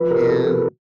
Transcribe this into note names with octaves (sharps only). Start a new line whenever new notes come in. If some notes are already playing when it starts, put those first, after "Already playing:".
Already playing: F3 B4
C3 A#4
C3 A4
F3 A4